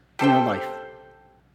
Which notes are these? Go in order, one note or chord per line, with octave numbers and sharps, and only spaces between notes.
G4 A4 C5 G5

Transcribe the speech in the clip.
in your life.